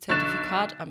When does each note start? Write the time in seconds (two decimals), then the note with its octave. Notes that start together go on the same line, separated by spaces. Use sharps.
0.09 B1 D3 C#6 F#6 A6 E7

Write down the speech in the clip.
Zertifikat am